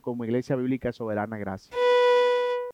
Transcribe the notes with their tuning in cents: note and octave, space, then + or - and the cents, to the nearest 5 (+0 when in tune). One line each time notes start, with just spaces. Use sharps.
B4 -10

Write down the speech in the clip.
como Iglesia Bíblica Soberana Gracia.